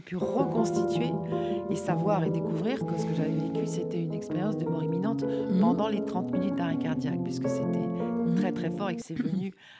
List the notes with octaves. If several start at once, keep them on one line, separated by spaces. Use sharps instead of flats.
G3 C5
E3 F#4
G3 F4
G3 F4
E3
G3
G3 F4
G3
G3
E3
D#4
G3
A3
A3
E3
A3
C#4
E3
G#3 A4
B3
B3
G#3
D#3
B3
C#3 A#4
C#3
C#3
A3 B4
A3
A3
C#4
G#3
B2
C#4 C#5
C#4
B2
C3
F3
C3
A3 C#5
F3
F3
A#3
A#3
D3
F3
A#3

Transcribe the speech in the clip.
pu reconstituer et savoir et découvrir que ce que j'avais vécu, c'était une expérience de mort imminente Mhm. pendant les 30 minutes d'arrêt cardiaque, puisque c'était Mhm. très très fort et que c'est venu,